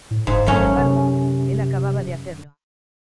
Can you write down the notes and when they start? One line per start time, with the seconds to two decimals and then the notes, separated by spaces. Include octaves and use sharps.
0.11 A2
0.27 F#1 G#2
0.46 G#1 F#2 A3 C#4
0.78 C3